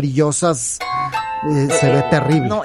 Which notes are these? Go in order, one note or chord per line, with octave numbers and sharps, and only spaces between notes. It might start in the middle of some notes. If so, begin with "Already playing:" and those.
F#5 G#5 C6 C#6
C5 A5 A#5 E6
A4 B4 E5 F#5
F#5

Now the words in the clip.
brillosas, eh, se Eh, ve eh, terrible. No,